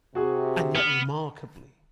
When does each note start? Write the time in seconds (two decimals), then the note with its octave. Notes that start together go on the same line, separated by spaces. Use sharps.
0.15 C3 F#4 G#4
0.75 B3 F6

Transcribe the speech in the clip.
And yet, remarkably,